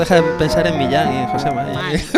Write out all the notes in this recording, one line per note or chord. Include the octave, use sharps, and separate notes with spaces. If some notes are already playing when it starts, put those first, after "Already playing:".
Already playing: F#1 B3
B4
F3
F#2 D#5
F4 F5
D#5
F5
G#3 F#5
F#5
C#3
F5
D#5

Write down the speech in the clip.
dejar de pensar en Millán y en Josema. y-